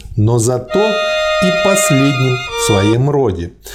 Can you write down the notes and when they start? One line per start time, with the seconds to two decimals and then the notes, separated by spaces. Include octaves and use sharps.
0.71 D#5 F5 D#6
2.50 A#4 D6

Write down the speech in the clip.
но зато и последним в своем роде.